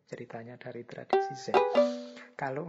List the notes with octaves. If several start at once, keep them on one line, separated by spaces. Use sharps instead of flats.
G4
G4 G#4 B4
B3 D5